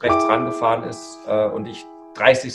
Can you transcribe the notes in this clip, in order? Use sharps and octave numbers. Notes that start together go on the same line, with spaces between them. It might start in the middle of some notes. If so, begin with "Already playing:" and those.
E4 G#4 E5 G5 D6